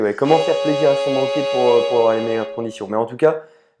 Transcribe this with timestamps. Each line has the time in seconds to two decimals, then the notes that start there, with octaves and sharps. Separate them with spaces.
0.26 G#4 C#5